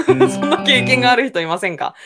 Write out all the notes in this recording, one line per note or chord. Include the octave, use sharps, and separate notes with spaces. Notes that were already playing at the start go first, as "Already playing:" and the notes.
C3
G3
G4
G3
B2
C4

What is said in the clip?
そんな経験がある人いませんか？